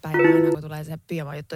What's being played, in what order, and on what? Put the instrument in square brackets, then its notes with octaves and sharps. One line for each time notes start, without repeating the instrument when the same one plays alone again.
[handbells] F4
B4
E4